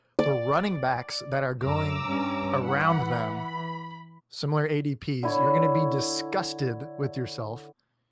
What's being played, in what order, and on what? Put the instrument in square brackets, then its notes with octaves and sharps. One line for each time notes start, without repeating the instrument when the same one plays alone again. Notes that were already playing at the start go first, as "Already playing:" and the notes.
[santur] D5
[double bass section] F#2 [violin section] A#5 D6 E6
[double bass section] G2 C#4
[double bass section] E3 [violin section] F#5 B5
[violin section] B5
[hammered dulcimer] D3 E4 C#5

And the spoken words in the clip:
the running backs that are going around them, similar ADPs, you're going to be disgusted with yourself